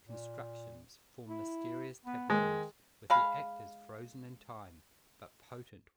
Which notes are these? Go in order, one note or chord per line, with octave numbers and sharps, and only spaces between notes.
A#2
E4
B3
D#3 G#3
G#3 F5 B5